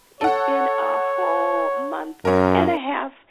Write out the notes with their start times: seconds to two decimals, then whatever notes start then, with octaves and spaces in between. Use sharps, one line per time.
0.21 A4 C#5 F#5
2.25 F#2 C#4 A#4